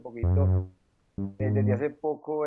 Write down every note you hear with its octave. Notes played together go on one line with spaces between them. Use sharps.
F2
F#2
G2
G#2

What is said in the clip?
poquito, eh, desde hace poco